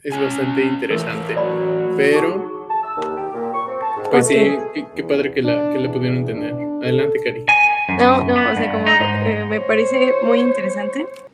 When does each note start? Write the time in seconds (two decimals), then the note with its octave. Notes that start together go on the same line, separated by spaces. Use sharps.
0.12 C#4 F4 G#5
0.90 E3 A3 A#4
1.37 F#3 D5 B5
2.12 D#4 G#4 C#6
2.70 A5
2.83 E6
2.97 D#2
3.17 G4
3.34 A#2
3.53 C#6
3.67 C4
3.83 A5
3.96 G#2
4.10 B2
4.25 A3
4.46 G#4
4.95 E2
5.44 D4
5.82 E2
6.37 D4
6.86 A4
7.49 G#5
7.89 F#2
8.36 B3
8.57 G2
8.86 D#4
9.00 G#2
9.51 C5 C#5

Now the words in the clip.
es bastante interesante. Pero, pues sí, qué, qué padre que la, que la pudieron tener. Adelante, Cari. No, no, o sea, como eh, me parece muy interesante